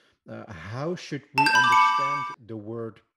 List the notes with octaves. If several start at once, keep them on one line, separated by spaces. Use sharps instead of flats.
A5
G6
B5
D6
C#7